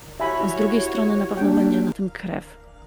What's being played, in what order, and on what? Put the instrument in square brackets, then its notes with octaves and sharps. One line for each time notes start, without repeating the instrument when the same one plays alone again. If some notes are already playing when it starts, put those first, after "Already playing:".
[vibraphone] E4 G4 [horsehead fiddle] F#4 C#5 [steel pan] E5 G#5 B5
[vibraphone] A#3 D#4 G4 [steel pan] D4 G5